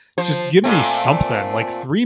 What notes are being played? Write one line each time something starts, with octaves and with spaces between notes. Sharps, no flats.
F3 C5
A#2 A3 C4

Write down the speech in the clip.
just give me something like three